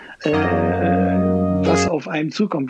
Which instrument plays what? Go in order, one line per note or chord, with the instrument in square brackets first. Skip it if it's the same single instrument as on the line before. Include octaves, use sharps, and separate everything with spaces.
[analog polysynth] C#5
F#2 F#3 A#3 D#5
G#4